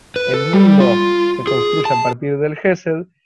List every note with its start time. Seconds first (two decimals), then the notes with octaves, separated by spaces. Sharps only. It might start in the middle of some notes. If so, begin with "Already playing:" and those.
0.16 B4
0.34 A4
0.53 G3
0.80 F4
1.47 G#4
1.85 A5